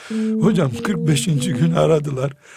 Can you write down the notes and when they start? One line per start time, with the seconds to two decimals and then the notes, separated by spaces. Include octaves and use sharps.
0.10 A3
0.73 A#3
1.36 B3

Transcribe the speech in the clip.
Hocam 45. gün aradılar.